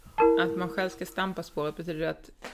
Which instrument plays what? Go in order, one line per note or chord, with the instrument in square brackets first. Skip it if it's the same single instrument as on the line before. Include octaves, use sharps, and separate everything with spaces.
[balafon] E4 A#4 A5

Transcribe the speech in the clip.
att man själv ska stampa spåret, betyder det att,